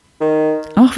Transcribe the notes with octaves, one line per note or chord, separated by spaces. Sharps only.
D#3